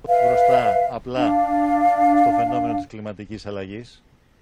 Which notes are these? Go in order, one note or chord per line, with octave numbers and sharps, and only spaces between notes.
B4 E5 F5
D4 F5